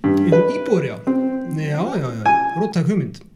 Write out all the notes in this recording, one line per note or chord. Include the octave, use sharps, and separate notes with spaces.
G2
B4
C4
G#5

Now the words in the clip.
Eins og íbúður já já, já, já, já, róttæk hugmynd.